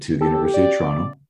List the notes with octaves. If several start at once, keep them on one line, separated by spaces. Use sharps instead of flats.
G4 A4
D5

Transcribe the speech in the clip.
to the University of Toronto,